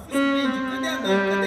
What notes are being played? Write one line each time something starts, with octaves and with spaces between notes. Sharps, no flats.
C#4
C4
G3